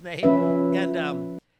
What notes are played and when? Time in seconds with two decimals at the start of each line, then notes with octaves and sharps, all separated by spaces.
0.23 F3 C#4 B4 E5